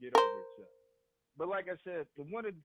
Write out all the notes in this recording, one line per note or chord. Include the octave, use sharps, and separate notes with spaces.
A#4 C5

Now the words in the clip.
get over itself. But like I said, the, one of the